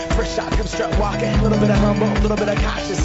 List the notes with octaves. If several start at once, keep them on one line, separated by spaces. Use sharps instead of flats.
C3 G#3